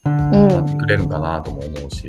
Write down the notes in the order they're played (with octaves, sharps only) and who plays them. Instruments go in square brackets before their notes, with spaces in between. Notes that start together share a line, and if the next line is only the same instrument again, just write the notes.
[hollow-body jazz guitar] D3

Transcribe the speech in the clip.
なってくれるかなとも思うし。